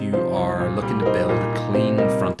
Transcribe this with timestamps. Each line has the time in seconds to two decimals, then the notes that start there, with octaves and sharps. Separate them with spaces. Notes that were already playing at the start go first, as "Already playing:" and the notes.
Already playing: C3 D#4
0.13 F3 C5
0.36 C2
0.60 A#2
0.83 G3
1.02 A#4
1.05 D#4 C5
1.29 A#2 A#4
1.52 D#4
1.74 C3 C5
1.98 G3 A#4 D#5